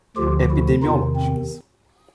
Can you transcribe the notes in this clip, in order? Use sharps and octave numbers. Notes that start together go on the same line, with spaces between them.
D2 D3 F3 F4 G4
E4 F#4
E2 C3 D#3 D#4 F4
C4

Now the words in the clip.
epidemiológicas.